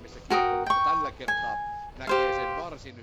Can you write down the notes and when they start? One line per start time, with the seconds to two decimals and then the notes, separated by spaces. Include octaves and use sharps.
0.30 F#4 A#4 G5 D#6
0.66 G5 C#6
1.28 G#5
2.07 G4 C5 F5